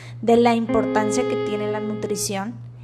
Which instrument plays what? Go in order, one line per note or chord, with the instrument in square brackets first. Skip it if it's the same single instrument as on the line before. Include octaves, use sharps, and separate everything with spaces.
[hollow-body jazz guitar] C4 [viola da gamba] G#4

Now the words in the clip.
de la importancia que tiene la nutrición